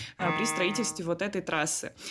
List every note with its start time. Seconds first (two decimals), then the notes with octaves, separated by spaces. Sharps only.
0.20 D#3